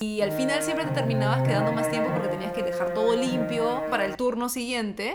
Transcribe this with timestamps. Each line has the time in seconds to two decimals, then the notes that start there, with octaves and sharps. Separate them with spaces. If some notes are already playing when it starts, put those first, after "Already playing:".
0.22 D#3
0.84 C3
1.46 D#3
2.07 F3
2.37 F3
3.30 D#3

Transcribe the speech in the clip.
Y al final siempre te terminabas quedando más tiempo porque tenías que dejar todo limpio para el turno siguiente.